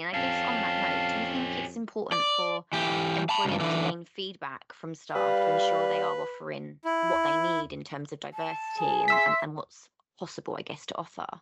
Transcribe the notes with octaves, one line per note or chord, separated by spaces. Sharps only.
F2 C#4 G4 F5 A5
D5
E3 G4
A5 B5
C#2 G2
D3 E3
G3 B4 F5
E4
A5
G#4
E5 C6 E6 B6